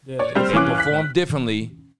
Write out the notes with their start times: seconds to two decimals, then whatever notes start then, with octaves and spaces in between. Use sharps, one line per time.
0.19 C#5 D5
0.35 G3 C4 C5 F6
0.53 E3 C#4 F5 D6 F#6
0.78 F#6 B6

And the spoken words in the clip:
good- yeah, they perform point. differently